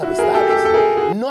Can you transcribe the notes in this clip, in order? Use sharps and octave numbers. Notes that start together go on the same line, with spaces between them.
E4 F#4
G#4 A#4
G4 A4
G4 A4
A4
G#4 A#4
F#4 G#4